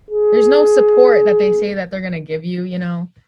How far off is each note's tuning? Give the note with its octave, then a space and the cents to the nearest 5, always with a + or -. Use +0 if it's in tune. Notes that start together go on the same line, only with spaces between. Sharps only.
G#4 +20